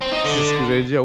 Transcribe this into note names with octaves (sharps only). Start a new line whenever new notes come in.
C4
D#4
D3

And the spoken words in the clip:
C'est ce que j'allais dire.